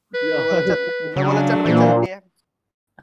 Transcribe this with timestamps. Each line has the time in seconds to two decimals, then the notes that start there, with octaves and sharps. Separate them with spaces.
0.15 B4
1.16 C#3 F#3 D4
1.66 A#2 E3 C5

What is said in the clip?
मैं बोला चल मैं बोला चल भाई चलते हैं।